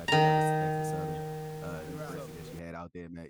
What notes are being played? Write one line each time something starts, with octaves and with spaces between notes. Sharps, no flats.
D#3 A#5